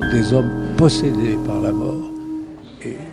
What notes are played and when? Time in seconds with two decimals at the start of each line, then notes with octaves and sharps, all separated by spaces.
0.01 E1 D#4 G6 G#6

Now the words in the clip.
des hommes possédés par la mort. Et